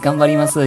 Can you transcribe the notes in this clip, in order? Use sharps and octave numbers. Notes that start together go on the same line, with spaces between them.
C#5
D#5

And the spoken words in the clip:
頑張ります。